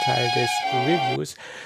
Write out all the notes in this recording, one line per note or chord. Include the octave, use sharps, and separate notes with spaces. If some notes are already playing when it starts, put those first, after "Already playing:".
Already playing: F#5 G#5
A3 C#4 E4 G4 F5 G5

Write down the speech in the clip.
Teil des Reviews